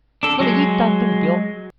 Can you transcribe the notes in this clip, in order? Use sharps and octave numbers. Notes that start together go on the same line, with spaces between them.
D4 A4
F#3 G#3